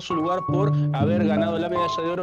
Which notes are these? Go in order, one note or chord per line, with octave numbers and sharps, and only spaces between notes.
C#6
D3
G#2
E5
C6